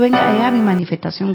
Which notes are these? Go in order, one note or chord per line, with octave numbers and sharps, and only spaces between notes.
C3 G3 B3 D5 F#5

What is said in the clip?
venga es a mi manifestación